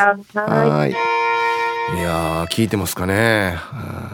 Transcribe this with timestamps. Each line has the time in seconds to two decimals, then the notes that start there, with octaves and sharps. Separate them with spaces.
0.92 F4 A#4
1.97 E5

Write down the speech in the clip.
はい。いや聞いてますかね。